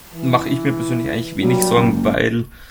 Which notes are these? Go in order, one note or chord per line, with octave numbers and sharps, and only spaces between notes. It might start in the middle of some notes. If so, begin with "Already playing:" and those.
E3
G2 A#2 F#3 G3
F#1